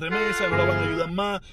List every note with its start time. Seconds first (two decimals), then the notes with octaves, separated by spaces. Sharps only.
0.11 F4 A4 F#5
0.52 G1 E4 G#4 F5 G#5 A#6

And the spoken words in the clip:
remesa, no la van a ayudar más,